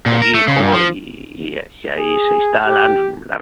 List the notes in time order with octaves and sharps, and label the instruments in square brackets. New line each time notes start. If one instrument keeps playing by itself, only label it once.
[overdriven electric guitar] A#2
A#4
A3
C#3
G2
F3
[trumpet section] G#4
G4